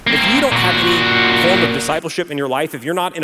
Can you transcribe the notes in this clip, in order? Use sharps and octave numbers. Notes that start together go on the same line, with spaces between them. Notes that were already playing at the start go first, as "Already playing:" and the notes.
A#3 C4
A#2 F#4